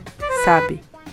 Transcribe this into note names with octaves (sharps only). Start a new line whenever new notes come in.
D5
C5
B4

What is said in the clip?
sabe?